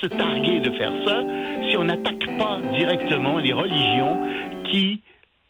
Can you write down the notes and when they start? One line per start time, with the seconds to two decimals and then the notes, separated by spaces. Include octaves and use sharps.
0.11 B2 G3 A3
0.83 E2 D3 G3
1.45 D4
1.55 A2 G3 C4
2.27 E2 C3 E3 B3
2.63 C4
2.99 E2 D3 F#3
3.70 E2 D3 G3 F#4
4.43 F#2 F#3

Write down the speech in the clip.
se targuer de faire ça si on n'attaque pas directement les religions qui